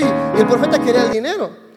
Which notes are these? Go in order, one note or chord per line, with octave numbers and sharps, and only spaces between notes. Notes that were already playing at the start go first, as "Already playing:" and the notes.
D#2 C#4
C#3 G#3 B3
D#2 D#4
G#3 B3 C#4